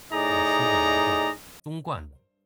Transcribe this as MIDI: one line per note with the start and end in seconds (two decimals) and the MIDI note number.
0.11 1.31 45
0.11 1.31 63
0.11 1.31 68
0.11 1.31 74
0.11 1.31 75
0.11 1.31 82